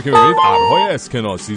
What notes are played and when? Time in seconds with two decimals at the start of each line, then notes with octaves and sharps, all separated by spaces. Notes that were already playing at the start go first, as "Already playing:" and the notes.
0.13 A#4 A5 D#6
0.37 C6
0.52 A#5